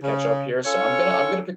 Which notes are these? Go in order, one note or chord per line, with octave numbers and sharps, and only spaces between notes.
C#3
C#4 F4 A4 C#5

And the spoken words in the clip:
catch up here. So I'm gonna I'm gonna pick